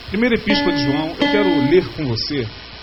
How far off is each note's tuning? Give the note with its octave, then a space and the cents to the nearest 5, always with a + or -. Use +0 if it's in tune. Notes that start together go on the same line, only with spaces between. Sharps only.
D4 -35
D4 -40